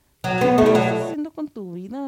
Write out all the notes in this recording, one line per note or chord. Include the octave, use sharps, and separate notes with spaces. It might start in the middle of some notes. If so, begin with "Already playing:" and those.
F#3
B3
A3
G3
F#3